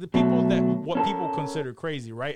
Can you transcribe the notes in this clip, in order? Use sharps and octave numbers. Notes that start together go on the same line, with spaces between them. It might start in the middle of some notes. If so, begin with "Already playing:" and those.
B2 F#3 A3
C#4 A4 A#4